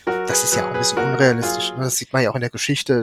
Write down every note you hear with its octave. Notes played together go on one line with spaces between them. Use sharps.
F#3 F#4 A#4
G#4 B4
F#3 G#4 B4
G#4 B4
A#3 F#4 A#4
F#3 F4 G#4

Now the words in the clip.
das ist ja auch ein bisschen unrealistisch. Ne? Das sieht man ja auch in der Geschichte.